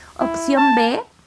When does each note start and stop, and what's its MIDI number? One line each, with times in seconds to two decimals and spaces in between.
0.20 0.53 64
0.57 0.86 81